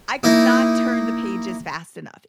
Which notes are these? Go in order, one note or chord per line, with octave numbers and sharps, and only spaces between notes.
A#3 D#4 E4